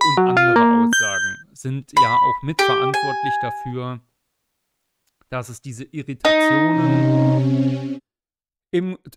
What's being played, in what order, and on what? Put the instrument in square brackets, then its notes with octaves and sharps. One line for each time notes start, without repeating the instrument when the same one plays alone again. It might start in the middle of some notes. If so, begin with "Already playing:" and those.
[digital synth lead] B5
F#3
F4
A#3
G6
[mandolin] B5
G4
G#5
D#4
[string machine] C3 C#4